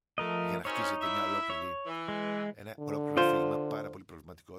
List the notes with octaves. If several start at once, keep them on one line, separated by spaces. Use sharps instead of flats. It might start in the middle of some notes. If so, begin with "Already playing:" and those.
F3 A3 A#4 D#5
F#2 C4 C#4 D#4 C#5
E4 E5
C#5
E3
G#3
D3
F4 C5